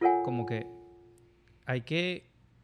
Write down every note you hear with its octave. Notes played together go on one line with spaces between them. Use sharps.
F4 A4 A#4 C#5 F#5 G#5